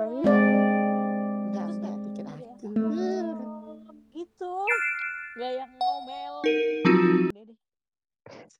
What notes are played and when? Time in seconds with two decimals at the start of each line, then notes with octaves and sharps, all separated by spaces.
0.24 G#3 C4 D5
2.76 A3
4.67 F6 F#6 A6 C7 D7 E7
5.81 F#5
6.44 D#4 A#4 D#7
6.85 F3 F#3 C4 D#4 F4 F#4